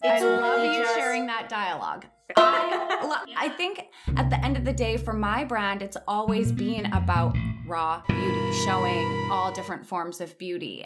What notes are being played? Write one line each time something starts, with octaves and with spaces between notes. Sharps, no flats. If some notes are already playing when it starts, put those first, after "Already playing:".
E5 G#5
F#4 A#4
F5
F4 E5
C2 D3
G3
A#2
B3
G#3
F2
A#2
A1
G2 B2 E3 A#4 B5